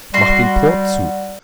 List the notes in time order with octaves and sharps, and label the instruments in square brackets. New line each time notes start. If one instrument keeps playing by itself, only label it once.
[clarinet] G3 [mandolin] F#4 C6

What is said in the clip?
macht den Port zu.